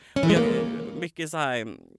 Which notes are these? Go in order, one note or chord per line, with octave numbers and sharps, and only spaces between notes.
C#4
E3
G#3
A#3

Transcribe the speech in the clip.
Och jag, eh, mycket så här,